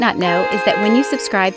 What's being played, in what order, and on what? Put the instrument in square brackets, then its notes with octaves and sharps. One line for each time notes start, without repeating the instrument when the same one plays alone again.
[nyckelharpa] G#4 C5